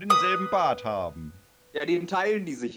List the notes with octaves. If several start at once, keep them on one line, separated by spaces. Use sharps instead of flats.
B4 D#6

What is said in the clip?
denselben Bart haben. Ja, den teilen die sich